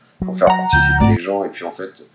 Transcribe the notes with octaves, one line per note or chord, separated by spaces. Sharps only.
F#3
F#3 F#5 A#5
C#2 F3 G6
G#1 A3 D5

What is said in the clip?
pour faire participer les gens et puis en fait